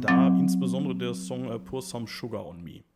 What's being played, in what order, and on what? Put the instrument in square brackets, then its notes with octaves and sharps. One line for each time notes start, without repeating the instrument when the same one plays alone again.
[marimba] F#3 C4 D6